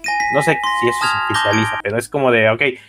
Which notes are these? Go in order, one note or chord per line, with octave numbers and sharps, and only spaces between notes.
G#5 A#6 D#7
B6
C6 A#6
A5 D#6 F6 G#6 F7
A5 D6 G6 A#6 G7
G#6 D7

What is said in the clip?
no, sé si eso se oficializa, pero es como de, ok,